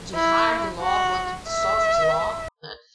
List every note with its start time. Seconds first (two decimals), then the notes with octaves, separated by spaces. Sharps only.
0.15 E4
0.82 F#4
1.49 E5